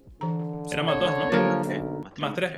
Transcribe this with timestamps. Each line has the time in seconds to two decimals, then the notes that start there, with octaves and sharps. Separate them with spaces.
0.21 D3 E3 A#5
0.88 C#5
1.32 D3 F3 F#3 A#3 G4 A#4
1.65 B1